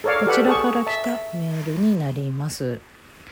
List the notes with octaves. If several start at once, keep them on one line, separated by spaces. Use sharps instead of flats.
A4 A#4 C#5 D5 F5
G4 A4 B4 F#5
G#4 A5 C#6
E5 A5